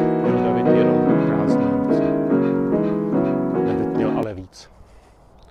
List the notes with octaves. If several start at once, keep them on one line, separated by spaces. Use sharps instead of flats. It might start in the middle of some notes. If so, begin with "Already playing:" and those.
Already playing: E3 A#3 D#4 F#4
B2 F#3 B3 F#4
D#3 F#3 B3 D#4 F#4
C#3 E3 G#3
C#3 G#3 B3
D#3 G#3 C#4 E4
C#3 F#3 A#3
E3 G#3 D#4
C#3 F#3 B3 E4
E3 A#3 C#4 F#4
D#3 A#3 C#4 F#4